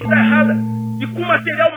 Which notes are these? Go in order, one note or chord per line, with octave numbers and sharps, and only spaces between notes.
A#2 A3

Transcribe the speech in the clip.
que está errada. E com material